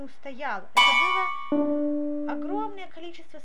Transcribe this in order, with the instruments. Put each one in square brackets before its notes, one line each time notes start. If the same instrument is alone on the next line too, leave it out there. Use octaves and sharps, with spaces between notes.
[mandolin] B5 C#6 D6
[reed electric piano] D4